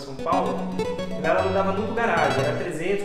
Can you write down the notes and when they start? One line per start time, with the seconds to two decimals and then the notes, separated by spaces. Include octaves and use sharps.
0.19 E2 B3
0.33 C#4
0.38 F#3
0.46 B3
0.58 E2 B3
0.72 C#4
0.78 E2 A4
0.85 B4
0.98 F#3 C#5
1.11 E5
1.18 C#3
1.24 F#5
1.37 F#2 E5
1.57 F#2
1.77 A3
1.97 B2
2.17 B2 F#5
2.24 C#5
2.30 E5
2.37 B2 C#5
2.43 E5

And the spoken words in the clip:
São Paulo, ela alugava muito garagem, era 300,